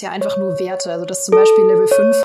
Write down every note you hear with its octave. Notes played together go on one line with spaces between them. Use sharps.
C#5
A4
C#5